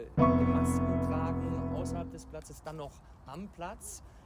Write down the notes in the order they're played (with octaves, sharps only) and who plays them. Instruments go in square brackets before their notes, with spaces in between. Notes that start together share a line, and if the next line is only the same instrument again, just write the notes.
[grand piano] F1 B3 E5 C#6